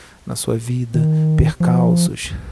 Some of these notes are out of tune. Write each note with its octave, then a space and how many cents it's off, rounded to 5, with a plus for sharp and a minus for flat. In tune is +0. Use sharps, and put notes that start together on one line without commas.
D#3 +5
F3 -20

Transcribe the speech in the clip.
na sua vida, percalços,